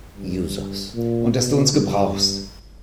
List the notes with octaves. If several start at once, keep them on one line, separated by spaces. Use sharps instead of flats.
G2
A#2
B2
G2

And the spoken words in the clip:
use us. und dass du uns gebrauchst.